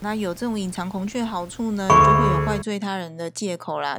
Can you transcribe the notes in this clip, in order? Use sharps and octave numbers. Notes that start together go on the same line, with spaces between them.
D2 G#4 B5 C#6